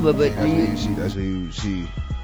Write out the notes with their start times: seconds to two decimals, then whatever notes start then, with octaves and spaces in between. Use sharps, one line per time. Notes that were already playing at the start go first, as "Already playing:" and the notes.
Already playing: E2 G#2 A#3
0.14 D#4
0.37 G2 D#3
0.60 A#3
0.82 G#2